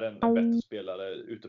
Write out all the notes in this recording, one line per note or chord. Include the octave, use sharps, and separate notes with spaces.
A#3